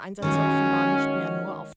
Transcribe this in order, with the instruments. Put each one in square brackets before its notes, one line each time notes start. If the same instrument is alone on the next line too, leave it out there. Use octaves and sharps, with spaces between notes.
[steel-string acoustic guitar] D#3 G#3 F#4 [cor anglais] C#4